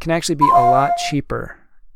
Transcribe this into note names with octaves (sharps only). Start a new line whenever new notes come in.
B5
C6
F5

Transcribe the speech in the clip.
can actually be a lot cheaper